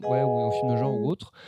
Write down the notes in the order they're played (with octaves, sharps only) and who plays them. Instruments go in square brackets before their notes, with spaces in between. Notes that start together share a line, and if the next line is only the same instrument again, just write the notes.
[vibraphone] G#4 B4 D#5 F#5 G#5
G#3 G#4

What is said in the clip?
Ouais, ou au film de genre ou autre.